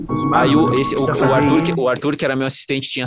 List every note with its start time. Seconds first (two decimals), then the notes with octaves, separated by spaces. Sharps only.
0.09 G#2 B2 D#3 C#6
1.22 A3 C#4